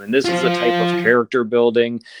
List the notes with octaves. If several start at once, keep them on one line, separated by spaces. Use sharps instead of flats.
F4 C5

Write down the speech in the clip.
And this is the type of character building